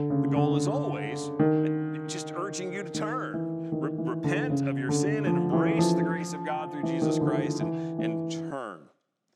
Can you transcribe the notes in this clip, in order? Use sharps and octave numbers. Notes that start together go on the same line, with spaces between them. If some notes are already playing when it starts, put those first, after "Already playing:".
Already playing: D3
C#3
D3
D#3
D#3
E3
D#3
E3
D3
C#3
D3
F3
E3
F3
E3
D#3
D3
E3
E3